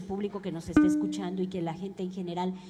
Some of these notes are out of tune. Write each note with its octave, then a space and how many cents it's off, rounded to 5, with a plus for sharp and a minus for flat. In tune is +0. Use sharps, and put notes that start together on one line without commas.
D4 +40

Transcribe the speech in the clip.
público que nos esté escuchando y que la gente en general